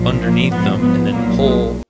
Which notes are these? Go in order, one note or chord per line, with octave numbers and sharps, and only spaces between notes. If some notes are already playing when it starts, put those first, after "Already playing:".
Already playing: A#1 A#2 F3
A#3
A#1 G#2 F3 B3
B3
B1 A#2 F#3 A#3
G#3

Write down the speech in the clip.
underneath them and then pull